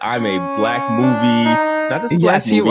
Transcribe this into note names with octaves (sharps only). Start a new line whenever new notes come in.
C#4
D4
D#4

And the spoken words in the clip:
I'm a black movie, not just black yes, movie.